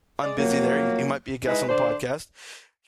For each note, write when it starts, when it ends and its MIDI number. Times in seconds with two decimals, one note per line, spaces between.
0.23 0.36 56
0.23 0.36 74
0.38 1.14 41
0.38 1.14 54
0.38 1.14 58
1.46 1.63 56
1.46 1.63 63
1.46 1.63 64
1.46 1.63 71
1.68 1.96 50
1.68 1.96 62
1.68 1.96 72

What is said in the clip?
unbusy there, he, he might be a guest on the podcast.